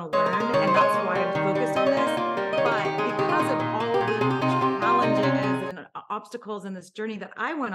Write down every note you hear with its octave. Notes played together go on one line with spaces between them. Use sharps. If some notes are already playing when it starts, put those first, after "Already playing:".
G#3 C#5
A#4
G#3
A#4
D#3 C#5
C5
G#3 D#5
C#5
A#3
G3
D#3
G3
G3 D#5
C#5
A#3 F4
D#4
A#3 F4
G3 A#4
D#5
D#3 C#5
G#4
G4
D#3
G4
G#3 G#4
G#4
D#3 G4
F4
A#2 D#4
A#2
A#3
G4
A#2
G#4
C3 G#4
G4
C3 D#4
F4
C3 G4
G3 F4
C3 D#4
C4
C3 C#4
C3 G#4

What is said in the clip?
to learn. And that's why I'm focused on this. But because of all of the challenges and obstacles in this journey that I went